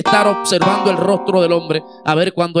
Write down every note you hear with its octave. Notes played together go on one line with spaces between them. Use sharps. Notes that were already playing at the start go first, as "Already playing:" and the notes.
A#3 G4
G3 A#3 C4 F#4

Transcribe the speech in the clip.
estar observando el rostro del hombre a ver cuando